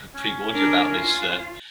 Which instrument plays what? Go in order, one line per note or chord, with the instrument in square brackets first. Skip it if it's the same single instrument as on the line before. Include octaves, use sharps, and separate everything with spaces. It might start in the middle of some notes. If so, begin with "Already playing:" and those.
[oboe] C#4
[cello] D4 A#4
F4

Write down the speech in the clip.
pre-warned you about this uh,